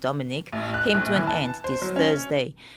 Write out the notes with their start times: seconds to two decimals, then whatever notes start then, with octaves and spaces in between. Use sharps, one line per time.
0.53 A1
0.74 F#6
0.94 A#1
1.16 E3
1.27 A5
1.64 C5
1.82 F#3
1.96 C#4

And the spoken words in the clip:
Dominic came to an end this Thursday.